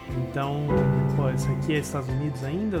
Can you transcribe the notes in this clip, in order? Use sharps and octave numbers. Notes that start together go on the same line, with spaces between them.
G1 C2 C#3 B4 B5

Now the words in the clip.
Então, pô, isso aqui é Estados Unidos ainda?